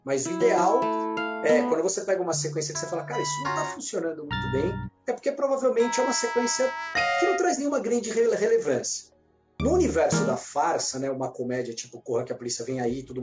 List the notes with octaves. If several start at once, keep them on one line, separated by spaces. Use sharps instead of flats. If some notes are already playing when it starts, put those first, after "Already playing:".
E4
F#3
E4
A3
F5
B3
D3
E4
B5
C#4 F4 F#4 A#5
B1 G2 A#5 F6 A6
E4 A#5
C#5 D#5 F5 F#5 A#6 D#7
D#2 D6
E3 G#3 A#3 A#4 D5 F6